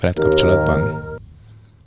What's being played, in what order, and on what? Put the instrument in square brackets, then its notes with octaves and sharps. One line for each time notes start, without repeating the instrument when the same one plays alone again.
[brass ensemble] D#2 [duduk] A#4